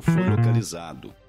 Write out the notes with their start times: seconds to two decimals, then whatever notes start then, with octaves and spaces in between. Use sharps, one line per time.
0.08 E3
0.18 F#3
0.27 G#2
0.37 A#2